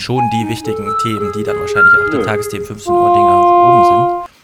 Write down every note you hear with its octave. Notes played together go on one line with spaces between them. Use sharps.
G#5
D#4
A4
E6
G#4
G#4
F6
G#4
F4